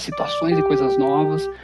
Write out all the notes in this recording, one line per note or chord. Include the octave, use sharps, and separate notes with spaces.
D5
G4